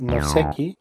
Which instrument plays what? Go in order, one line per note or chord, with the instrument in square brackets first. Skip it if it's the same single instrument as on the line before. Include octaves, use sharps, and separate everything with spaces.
[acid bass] D2